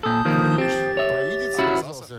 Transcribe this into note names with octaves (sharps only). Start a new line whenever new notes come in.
A#2 A4 A5 D#6 G6
D#3 F3 A#3
C4 G4 A6
C#5 E5
C#4 E4 F#4